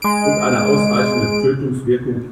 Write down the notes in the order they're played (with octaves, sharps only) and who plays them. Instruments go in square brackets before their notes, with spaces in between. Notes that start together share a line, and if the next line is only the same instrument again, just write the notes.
[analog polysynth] G#3 D7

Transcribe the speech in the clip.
und einer ausreichenden Tötungswirkung